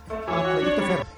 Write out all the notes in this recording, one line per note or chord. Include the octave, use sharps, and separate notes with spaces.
A3
E3 C#5
F#4
D4
G3